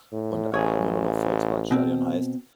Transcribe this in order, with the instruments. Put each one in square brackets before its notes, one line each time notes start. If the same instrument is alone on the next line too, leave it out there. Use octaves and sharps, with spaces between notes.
[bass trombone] A2
[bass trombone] A1 [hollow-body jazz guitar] G#4 C#5
[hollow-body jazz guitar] B2 C4